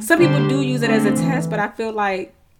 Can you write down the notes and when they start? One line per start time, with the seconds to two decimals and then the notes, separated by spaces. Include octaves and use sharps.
0.17 D3 G3 D4 G4 C5
0.83 D3 A3 C4
1.15 E3